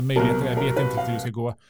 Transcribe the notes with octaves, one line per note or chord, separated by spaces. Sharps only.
C2 B2 F#3 A#4
A#4
B4
F5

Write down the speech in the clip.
möjligheter. Jag vet inte riktigt hur det ska gå.